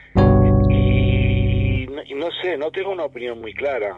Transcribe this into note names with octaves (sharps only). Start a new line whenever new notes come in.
G1 C2 G2 B2 F#4 C#5